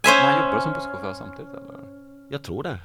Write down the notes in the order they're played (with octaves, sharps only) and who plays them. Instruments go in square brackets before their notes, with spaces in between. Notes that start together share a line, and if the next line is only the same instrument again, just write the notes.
[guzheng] C#4 C5 E5 G#5